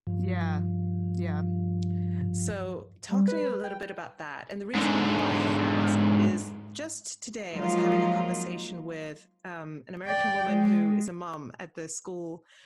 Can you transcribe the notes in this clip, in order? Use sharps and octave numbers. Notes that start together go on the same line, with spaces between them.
G2 F3
G3
B4
G5
G#2 D3
F3 F#3 G#3 A#3 D#4 F4
D5 G5
G#3